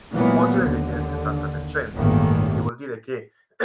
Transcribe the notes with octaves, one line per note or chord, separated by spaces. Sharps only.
A#2 E3 F#3 G#3 A#3 B3
D#2 D3
G1 E2 A2 D#3 A#3